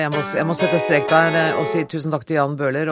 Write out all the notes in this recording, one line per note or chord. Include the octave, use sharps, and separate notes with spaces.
G3 D4
D#4 F#4 G#4 B4
F#3 A3 G#4